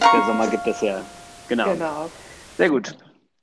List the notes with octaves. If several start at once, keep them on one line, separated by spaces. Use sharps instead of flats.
F5 A#5 C#6